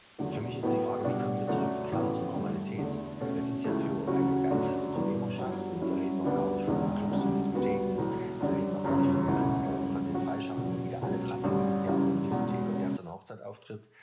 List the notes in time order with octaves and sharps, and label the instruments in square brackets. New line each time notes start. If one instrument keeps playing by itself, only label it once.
[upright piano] E2 D3 F#3 A3
A2 F#3 B3 E4
B2 G3 D4 F#4
F#2 D3 A3 D4 F#4
A1 A2 E3 B3
G2 D3 A3
E2 D3 A3
B2 A3 C#4
C#2 C#3 E3 A3
D2 C#3 F#3 C#4 F#4
F#2 D3 A3 D4 F#4
G2 E3 B3 D4
G1 G2 F#3
G2 F#3 C#4 E4
D2 D3 G3 B3 D4
E1 E2 D3
D2 C#3 G3 D4
D2 D3 G3 B3 F#4
B1 A2 E3
F#2 D3 G3 D4
G1 F#2 C#3
E1 D2 C#3 E3 A3
G1 F#2 C#3
A2 F#3 C#4 F#4
F#1 E2 B2
C#2 B2 F#3
A1 G2 D3 G3
F#2 C#3 E3 G3
E1 E2 B2
C#3